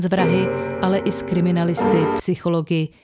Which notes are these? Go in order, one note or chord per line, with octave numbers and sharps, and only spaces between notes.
F#1 C3 A#4 C5 D7
A#1 G2 A4 A#4 F5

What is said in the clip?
z vrahy, ale i s kriminalisty, psychologi,